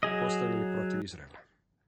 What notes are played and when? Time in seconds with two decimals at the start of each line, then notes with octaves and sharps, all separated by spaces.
0.03 F#3 G#4 D#5